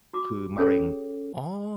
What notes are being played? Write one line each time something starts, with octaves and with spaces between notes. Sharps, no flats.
F#4 D6
C#4 G#4 A4 C#5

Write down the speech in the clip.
คือมะเร็งอ๋อ